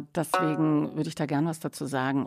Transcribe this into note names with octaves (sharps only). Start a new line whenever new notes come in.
F#3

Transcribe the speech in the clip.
deswegen würde ich da gern was dazu sagen.